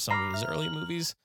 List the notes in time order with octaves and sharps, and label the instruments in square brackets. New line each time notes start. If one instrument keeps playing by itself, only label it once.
[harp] A#5 [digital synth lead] B5 [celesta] D6 F6 C7
[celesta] E5 [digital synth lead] F6
[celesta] F#7